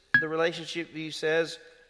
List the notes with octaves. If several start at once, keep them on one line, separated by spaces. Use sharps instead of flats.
G#6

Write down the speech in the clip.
the relationship view says,